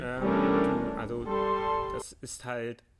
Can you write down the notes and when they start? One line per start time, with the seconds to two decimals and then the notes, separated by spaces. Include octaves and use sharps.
0.20 E3 G3 A3 C#4 D4 A#4
1.24 G3 A4 C6